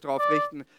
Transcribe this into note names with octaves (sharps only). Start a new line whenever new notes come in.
D5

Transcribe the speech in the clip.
darauf richten,